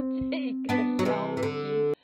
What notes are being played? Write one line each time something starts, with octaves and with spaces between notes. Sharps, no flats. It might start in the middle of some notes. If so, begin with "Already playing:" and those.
Already playing: C4
B3 D4
F#3
C3 E3
E3
D3